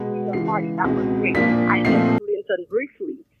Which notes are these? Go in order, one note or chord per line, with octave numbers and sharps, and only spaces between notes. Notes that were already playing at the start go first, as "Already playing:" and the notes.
Already playing: B2 G#3 B3
C#3 E3 G#3 C7
C#2 B2 G#3 C4 D#4
A#2 F3 A#3 D4 B6
A#2 F3 A3 C4 D#4 C7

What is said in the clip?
Freedom Party. That was great. I met with Linton briefly,